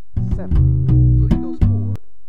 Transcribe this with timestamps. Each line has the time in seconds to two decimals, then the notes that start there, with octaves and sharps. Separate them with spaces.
0.17 A#2 F#3
0.31 F#2
0.51 D#2 C3
0.89 B1 D#3
1.31 B3 E4
1.61 G2 A#3